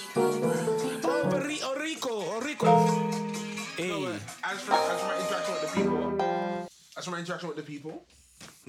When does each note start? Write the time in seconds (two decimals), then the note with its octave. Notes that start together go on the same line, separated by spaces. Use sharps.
0.16 D3 G#3 A#3 F#4 A#4
0.42 E3 A3 A#3 B4
0.67 A4
0.84 C4
1.04 E4 B4
1.23 D3 F#3 C#5
2.63 E3 G#3 A4 A#4 F5
4.71 C4 A#4 D#5 G#5
5.77 E2 G3
6.19 F3 G5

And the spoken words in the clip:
Oh, perri- oh, rico, oh, rico. Hey. No, as for as for my interaction with the people, as for my interaction with the people,